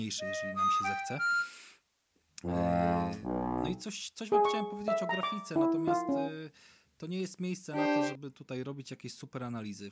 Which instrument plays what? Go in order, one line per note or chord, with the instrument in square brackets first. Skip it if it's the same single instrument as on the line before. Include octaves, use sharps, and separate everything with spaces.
[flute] D#5
D#6
G5
F6
[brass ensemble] F2
B1
[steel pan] G#4
C#6
E5
A#5
D6
E4
F4
C#4
[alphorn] D4 [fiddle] G4 C5